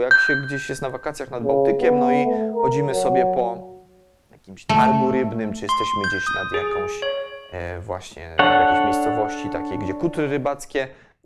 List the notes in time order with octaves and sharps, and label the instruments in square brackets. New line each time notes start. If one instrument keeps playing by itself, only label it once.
[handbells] G6
[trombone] C#3
B3
A3
A#4
F#3
[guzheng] A3
[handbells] C6
G6
D#6
G#4
C#5
[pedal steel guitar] D4 A4 C#5 F#5